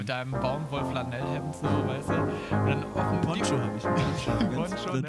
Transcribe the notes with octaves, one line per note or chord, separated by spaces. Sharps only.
C2 A#2 G3 C4
F2 C3 F3
F2 C3 F3
G#1 G2 F3 G#3 C#4
G#1 G2 F3 G#3 C#4
G#1 G#2 D#3 G#3
G#1 G#2 D#3 G#3
G2 F3 G#3 C4 F4
G2 F3 G#3 C4 F4
A#1 A#2 G#3 D#4
A#2 G#3 D#4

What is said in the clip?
mit deinem Baumwoll-Flanellhemd so, weißt du? Und dann offen. Poncho habe ich, einen Poncho, so ganz, Poncho, so ne?